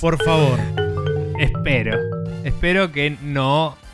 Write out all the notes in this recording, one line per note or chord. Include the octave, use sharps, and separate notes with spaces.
G#2 A4
D#3
G#2
F#2 G#4
D3
A4
F#2
A2
E3
A2
G#2 A#4
E3
G#2